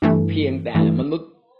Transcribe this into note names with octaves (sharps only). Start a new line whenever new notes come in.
G2 E3 A3
G2 E3 A3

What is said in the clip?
เพียงแต่มนุษย์